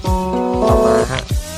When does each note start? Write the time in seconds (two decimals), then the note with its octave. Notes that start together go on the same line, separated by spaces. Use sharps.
0.04 F#3
0.33 B3
0.62 A3